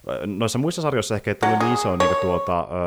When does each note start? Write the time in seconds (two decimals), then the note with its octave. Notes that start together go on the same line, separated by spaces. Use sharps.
1.43 F#3
1.60 G#4
2.00 C#5